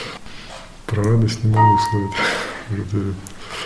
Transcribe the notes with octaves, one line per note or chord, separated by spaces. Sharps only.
A#5